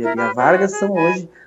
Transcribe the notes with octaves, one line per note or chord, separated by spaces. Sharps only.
E4 A#4
G4 B4 F6
F#4 C5 C#5
G#4
D#5 G#5 B5